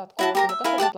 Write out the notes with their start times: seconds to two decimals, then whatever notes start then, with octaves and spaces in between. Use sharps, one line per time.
0.19 E4 F#4 A5
0.35 G4 A#4 A#5
0.49 E5
0.64 E4 A#4 F5 G#5
0.78 G4 F#5 G5 A5